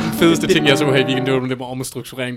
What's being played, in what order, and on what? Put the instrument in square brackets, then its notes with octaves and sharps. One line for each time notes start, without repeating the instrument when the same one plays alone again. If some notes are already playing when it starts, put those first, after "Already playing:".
Already playing: [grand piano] A2 F#3 A#3 F#4 [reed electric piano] A3
[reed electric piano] D4
F#4
[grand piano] D#3 G3 D4 [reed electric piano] D#4
[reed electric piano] F#4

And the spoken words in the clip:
den fedeste Det- ting, jeg så her i weekenden, det var det med omstrukturering.